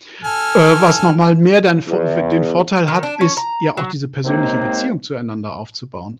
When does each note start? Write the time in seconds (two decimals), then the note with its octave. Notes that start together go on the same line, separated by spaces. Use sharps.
0.25 A4 G#5 F6
1.87 E2
2.88 D#3
3.03 D4
3.21 C#4
3.37 A#5
3.77 F#3
4.24 D#2 C3 G#3 A#3 C4 D#4